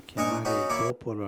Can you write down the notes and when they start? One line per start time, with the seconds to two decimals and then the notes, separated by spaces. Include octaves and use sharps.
0.17 A#1 A#2 A#4 D#5 G#5 C#6
0.45 B3 C#4 D#4 F#4
0.70 A#3 E4 C#5 D5